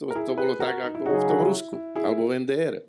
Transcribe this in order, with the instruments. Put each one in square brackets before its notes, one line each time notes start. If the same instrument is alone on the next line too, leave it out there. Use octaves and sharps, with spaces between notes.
[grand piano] A#4
E4 G#4
G#4 B4
F#4 A#4
D#4
E4
[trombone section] C#3 F#3 C#4 G#4 [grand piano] D#4 F#4
[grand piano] F#4
E4
E4
E4 G#4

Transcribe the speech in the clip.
To, to bolo tak ako v tom Rusku, alebo v NDR.